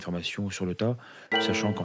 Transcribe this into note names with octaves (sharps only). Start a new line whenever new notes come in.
A2 A#4 G5 B6 F#7